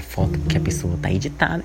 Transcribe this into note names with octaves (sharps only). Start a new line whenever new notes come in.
D#2 D3 D#3 F3
D#3 F3
D3